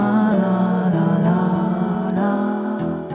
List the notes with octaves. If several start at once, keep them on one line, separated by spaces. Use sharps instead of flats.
A3
G3
F3
G3
F3
D#3
F3
G3
D#3
F3
D#3
F3